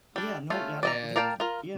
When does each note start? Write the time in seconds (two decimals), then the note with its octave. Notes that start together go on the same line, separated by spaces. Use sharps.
0.16 G3 D4
0.50 A3 C#4 F4
0.83 D5 D#5 A#5
1.16 A#4 D5 F5 G5 A5
1.40 F4 A#4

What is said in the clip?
Yeah, no, yeah, And yeah.